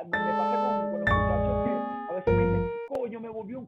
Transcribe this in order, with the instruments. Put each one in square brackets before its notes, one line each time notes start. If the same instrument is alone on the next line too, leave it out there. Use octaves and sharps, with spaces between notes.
[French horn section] G#3 D5 [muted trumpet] A4 [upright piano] A6
[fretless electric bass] A1 F2 [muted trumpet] G#4 [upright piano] C#6 A6
[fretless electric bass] A#3 C4
[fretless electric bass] G#1 G2 [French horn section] F3 [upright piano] A#4